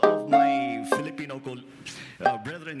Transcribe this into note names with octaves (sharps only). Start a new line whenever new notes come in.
G#3 D#4 G4
C#4 F5 F#5
C5
G5